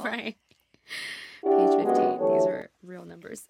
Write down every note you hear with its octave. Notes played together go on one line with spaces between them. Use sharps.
D4 E4 F#4 G4
F#2 G#3 B3 D4 F#4 G4
D3 E3 A3 G4 C#5